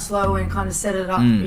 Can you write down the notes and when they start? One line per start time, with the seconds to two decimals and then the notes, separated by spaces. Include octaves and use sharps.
0.23 F1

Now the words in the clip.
slow and kind of set it up, Mm.